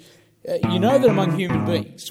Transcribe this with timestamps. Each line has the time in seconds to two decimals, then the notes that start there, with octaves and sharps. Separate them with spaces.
0.63 A2
0.89 B2
1.08 D3 E3
1.49 G#2 B2